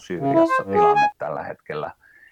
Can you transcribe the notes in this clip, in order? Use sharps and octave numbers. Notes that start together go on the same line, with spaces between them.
C#3
E4
C5
G2
G#4
G#5